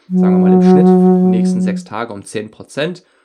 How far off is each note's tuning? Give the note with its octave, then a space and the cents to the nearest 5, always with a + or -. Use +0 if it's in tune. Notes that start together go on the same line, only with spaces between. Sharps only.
F#3 -15